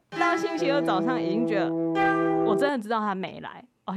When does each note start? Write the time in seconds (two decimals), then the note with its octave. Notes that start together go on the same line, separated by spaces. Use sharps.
0.12 G3 E4
0.60 E3
1.95 G4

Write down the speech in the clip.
到星期二早上，已经觉得我真的知道他没来哦。